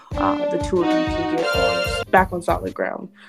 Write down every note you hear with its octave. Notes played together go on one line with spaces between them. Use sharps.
D4
D#4 F#4
A#4 C5 D5 F5 F6